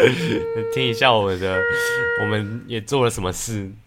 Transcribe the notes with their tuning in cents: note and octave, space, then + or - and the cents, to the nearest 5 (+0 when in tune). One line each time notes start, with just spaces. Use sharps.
A#4 -35
A#4 +25